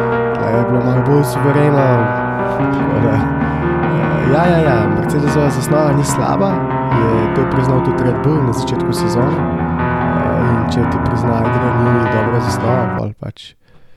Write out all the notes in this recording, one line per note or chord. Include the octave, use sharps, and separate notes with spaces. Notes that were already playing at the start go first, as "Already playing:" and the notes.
Already playing: B1 B2 G3 A#3
A#3
A#3
G3
B1
B2
B2
B2
G3
B2
B2
B1
G3
C#3
D#2
C#3
D#2
D#2
F3
D#2
D#2
F3
D#2
F3
D#2
D#2
D#2
D#2
F3
C#2
C#2
C#2
C3
C3
C#2
F3
F3
C#2
F3
C3
C3
C#2
C3
F3
F3
F#1
E2
E2
B2
E2
E2
F#1
E2
F#1
F#1
F#1
B2
F#1
B2
B2
B2
G2
F#3